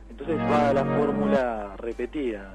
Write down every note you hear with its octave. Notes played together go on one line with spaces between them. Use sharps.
A#2 F#3 A#3 D#4 G#4
C#3 F#3 A#3 D#4
G#3 C#4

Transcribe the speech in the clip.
Entonces va a la fórmula repetida.